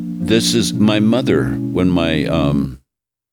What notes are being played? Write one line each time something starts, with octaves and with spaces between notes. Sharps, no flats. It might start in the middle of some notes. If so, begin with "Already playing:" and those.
Already playing: F3 A#3 D4
F3 A#3 D4
B2 G#3 C#4 E4
B2 G#3 C#4 E4
C#3 E3 A3 C#4
C#3 E3 A3 C#4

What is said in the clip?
This is my mother when my um